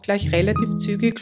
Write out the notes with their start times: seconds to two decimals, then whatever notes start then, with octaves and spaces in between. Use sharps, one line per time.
0.21 F2 C3 D#3
0.56 D#6
0.59 E3 G#3